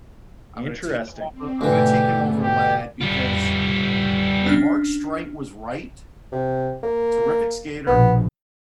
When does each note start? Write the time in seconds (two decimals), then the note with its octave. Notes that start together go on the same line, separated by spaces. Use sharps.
1.32 C4
1.61 D2 G#2 B2 E3 A3 G4
2.43 G4
3.01 G3 F4
4.46 C#4 D4 F6
6.32 C3
6.83 A#3
7.87 A#1 B2 B3